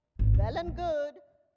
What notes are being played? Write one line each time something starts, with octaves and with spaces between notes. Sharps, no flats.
G#1
F2 A#2
F#3
A#1